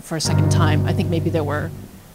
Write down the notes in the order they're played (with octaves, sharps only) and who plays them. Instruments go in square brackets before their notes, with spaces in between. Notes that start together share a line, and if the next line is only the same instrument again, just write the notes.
[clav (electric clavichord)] G1 B2 A#4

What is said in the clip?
for a second time. I think maybe there were